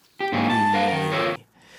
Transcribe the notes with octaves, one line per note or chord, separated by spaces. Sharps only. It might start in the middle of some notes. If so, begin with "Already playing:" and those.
G4
G#2 D3 F#3 A#3 D#4 G#4
A5
A#4 F5 F#5
D#3 A#4
F4 A4 A#4 C#5